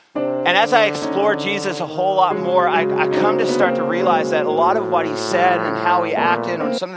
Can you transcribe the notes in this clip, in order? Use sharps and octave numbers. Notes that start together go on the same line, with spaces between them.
C3 C4 D4
D3
C#4 D#4
D#3
C#3 F#3 G#3
C#3 F#3 G#3
D#4
C4 D4
B3
A#3 C4
F#3 G#3
A2
F3 G3
A#2 A3 B3
A#3 C4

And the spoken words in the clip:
And as I explore Jesus a whole lot more, I, I, come to start to realize that a lot of what he said and how he acted and some of